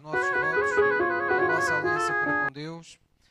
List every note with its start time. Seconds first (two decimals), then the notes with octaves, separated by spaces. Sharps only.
0.13 F#4 B4
0.23 C#5
0.33 F#4 B4
0.43 C#5
0.53 G#4 B4
0.62 C#5
0.72 B4
0.77 G#4 C#5
0.91 B4
1.00 F4 C#5
1.10 B4
1.20 C#5
1.29 F#4 B4
1.39 F4 C#5
1.49 B4
1.58 C#5
1.68 B4
1.84 F4 G#4
1.97 A4
2.09 G#4
2.26 D4 G#4